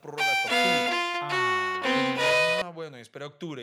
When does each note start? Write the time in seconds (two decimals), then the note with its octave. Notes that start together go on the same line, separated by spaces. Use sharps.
0.18 G5
0.48 B3 F5
0.89 F4
1.30 F#4
1.83 B3 C4
2.18 B4 D#5